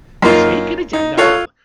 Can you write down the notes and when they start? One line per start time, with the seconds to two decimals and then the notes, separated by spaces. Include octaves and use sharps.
0.22 F#2 A#3 D#4 F4
0.93 D#4
1.17 F4 A4 C#5 F5 F#6